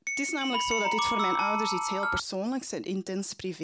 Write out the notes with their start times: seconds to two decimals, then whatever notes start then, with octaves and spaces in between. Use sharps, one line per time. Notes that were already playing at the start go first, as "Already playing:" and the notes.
0.07 C#7
0.41 F#7
0.54 B5
0.71 C#7
0.85 A#5
0.99 D6
1.20 E6
1.39 A5
2.03 F6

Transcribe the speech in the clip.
Het is namelijk zo dat dit voor mijn ouders iets heel persoonlijks en intens privé